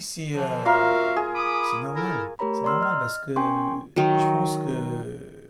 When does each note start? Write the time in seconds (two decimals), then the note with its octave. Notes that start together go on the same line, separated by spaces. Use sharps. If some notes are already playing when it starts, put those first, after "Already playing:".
0.34 D3 E3 F3
0.65 A#3 F4 F#4 A#4 E5 F5
1.17 G#4
1.35 B5 D6 D#6
1.96 E4 A4 A#4
2.39 A3 G4 A#4 C#5 A#5 B5
2.64 D5 A#5 C6 E6 F6
2.81 D#5 F6
3.36 C#4 A#4 G5 G#5 C6 C#6
3.96 D#3 F#3